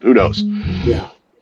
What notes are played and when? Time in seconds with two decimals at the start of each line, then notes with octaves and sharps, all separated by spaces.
0.19 D#2 G#2
0.37 G#3
0.63 F1 F2 E3 F#3
0.83 A1 E2 D3 C#4